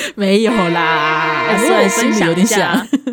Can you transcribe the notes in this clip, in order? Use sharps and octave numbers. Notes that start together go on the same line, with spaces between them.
E4 F4 A#4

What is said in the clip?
没有啦，欸、不过我分享一下，